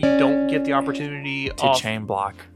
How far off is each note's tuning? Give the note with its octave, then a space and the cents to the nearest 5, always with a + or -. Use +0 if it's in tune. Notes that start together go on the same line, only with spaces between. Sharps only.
C#4 +0 D5 +15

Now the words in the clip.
You don't get the opportunity To off- chain block.